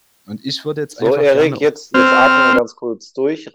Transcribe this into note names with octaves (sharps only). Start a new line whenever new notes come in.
C4 F6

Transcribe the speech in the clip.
Und ich würde jetzt So, einfach Erik, gerne- jetzt, jetzt atmen wir ganz kurz durch.